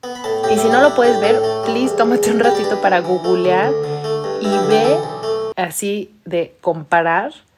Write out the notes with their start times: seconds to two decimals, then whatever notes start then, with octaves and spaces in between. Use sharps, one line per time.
0.03 B3
0.15 B5
0.24 A2 A5
0.43 A2 G4
0.58 E4
0.64 G3
0.71 G4
0.83 D4 E4
1.04 A2 G4
1.24 A2 A4
1.44 A3
1.63 G3
1.84 E2
2.05 E2
2.24 B2
2.43 G3 G4
2.55 D5
2.64 G2 B4
2.84 G2
3.05 E3
3.24 A3
3.44 D2
3.63 D2
3.84 D3
4.04 A3
4.24 G2
4.44 G2 E4
4.52 G4
4.57 E4
4.64 D3
4.70 G4
4.84 E3 A4
5.03 B1
5.23 A3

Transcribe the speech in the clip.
Y si no lo puedes ver, please tómate un ratito para googlear y ve así de comparar